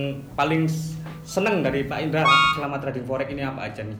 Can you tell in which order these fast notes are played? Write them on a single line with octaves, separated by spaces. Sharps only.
C#6 D#6 F6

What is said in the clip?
paling seneng dari Pak Indra selama trading forex ini apa aja nih?